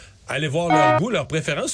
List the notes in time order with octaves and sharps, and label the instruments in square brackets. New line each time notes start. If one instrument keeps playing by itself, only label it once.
[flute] D#4 [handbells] F#5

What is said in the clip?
aller voir leur goût, leur préférence?